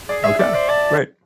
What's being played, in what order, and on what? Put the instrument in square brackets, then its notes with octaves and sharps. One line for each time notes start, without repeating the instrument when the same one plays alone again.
[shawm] G#4 [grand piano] D5
[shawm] G#4 [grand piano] E5
[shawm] A4 [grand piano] D5
[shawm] C5 [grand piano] D5
[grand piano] D5 [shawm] A5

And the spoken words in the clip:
Okay, great.